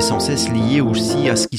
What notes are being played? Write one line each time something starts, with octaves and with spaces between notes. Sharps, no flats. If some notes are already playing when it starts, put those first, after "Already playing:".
Already playing: F2 E3 A3 A#4
F2 G4
E3 A3
A1
A2 F3 A3
A1 F4
C5
A2